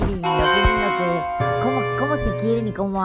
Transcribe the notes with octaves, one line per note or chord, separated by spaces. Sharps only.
C4 F#4 F5 A5 B5
C6 G6 C#7
B2 G#4 D5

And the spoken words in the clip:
lindo, qué lindo que... Cómo, cómo se quieren y cómo